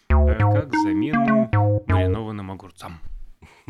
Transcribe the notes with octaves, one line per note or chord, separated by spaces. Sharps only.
D2
G#2
D#4
A#3
A3
G#2
F#2